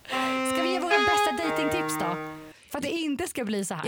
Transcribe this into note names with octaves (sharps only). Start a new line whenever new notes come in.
C4
G#4
D#3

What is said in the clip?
Ska vi ge våra bästa datingtips då? För att det inte ska bli så här.